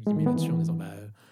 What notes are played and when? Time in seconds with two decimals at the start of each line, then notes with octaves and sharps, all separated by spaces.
0.07 G#3
0.16 D#3
0.26 B3
0.36 E3